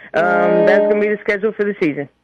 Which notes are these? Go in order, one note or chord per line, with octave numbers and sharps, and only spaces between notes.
G#3 D4 D#4 G#4